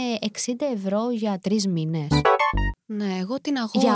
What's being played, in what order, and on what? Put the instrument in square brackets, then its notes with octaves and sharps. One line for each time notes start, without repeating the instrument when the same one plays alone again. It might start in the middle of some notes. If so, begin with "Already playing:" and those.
[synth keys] D2 D3 B3 B5 D7
G4 A4 B4 C#5 E5 F#5
D5 A5 C6 C#6
G1 A#5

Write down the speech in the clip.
60 ευρώ για τρεις μήνες. Ναι, εγώ την αγόρασα.